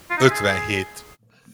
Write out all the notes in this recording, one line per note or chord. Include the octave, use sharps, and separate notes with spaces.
F4
D#4
E5
G#4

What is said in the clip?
57